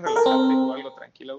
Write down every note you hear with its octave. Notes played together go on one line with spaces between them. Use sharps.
A4
A#4
C4